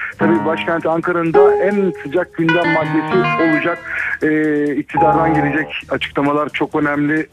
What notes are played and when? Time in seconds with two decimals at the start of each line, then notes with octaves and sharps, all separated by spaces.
0.21 G#2
1.34 G#4
2.49 B4
2.64 D4
2.81 D#3
3.11 A#3
3.24 F4
3.39 E4
4.97 D2 G#5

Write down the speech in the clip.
tabii başkent Ankara'nın da en sıcak gündem maddesi olacak. Ee, iktidardan gelecek açıklamalar çok önemli.